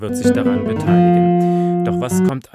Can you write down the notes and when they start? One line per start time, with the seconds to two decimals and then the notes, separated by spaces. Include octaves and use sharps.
0.09 B3
0.24 B3
0.35 C4
0.45 B3
0.55 A3
0.66 A3
0.76 D#3
0.87 F3
2.11 F#3